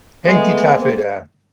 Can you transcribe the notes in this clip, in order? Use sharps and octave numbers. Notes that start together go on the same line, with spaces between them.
G#3 A3 B3
A#3 C4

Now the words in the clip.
hängt die Tafel da.